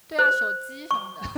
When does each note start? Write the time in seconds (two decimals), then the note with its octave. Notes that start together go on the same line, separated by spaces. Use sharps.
0.19 C5
0.91 C#6